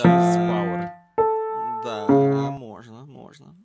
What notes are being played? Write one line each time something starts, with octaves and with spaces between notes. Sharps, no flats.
F3
A4
C#3